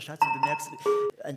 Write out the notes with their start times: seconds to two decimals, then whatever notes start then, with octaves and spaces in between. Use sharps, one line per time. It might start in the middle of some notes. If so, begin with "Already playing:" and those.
0.22 A#5
0.43 A#5
0.86 G#4